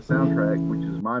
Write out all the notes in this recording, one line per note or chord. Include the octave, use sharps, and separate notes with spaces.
C#3 E3 A3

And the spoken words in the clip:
soundtrack, which is My